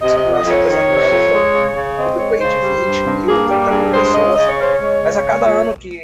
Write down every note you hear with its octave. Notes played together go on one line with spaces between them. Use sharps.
C3 D#5
F2 D#5
D#5
F2
C#5
D#3 C#5
C3
F2
G#3
C#3
C#3
C4 D#5
G#3 C#5
C#3 C5
G3
G2
G2
A#3 G#4
G3 G4
G2 G#4
G#3 C5
C#3 D#5
C#3 D#5
C#5
C#4 C5
G#3 C#5
C#3
G#3
A#2